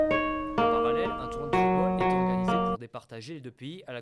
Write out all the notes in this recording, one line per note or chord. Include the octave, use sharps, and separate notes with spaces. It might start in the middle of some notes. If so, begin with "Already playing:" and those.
Already playing: D#4
C#5
A#3
A#3
F#3
F#3
A#3